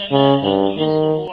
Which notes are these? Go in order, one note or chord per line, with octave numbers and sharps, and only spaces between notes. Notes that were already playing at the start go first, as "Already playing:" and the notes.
C#3
G2
D#3